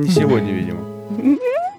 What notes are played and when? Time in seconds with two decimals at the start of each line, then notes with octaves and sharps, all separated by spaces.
0.16 A2 G#3 G#4